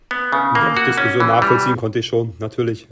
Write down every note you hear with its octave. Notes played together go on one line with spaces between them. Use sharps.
B3
C#3
A#3
F#4
C#4
E3
G3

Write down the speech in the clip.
Ja, die Diskussion nachvollziehen konnte ich schon, natürlich.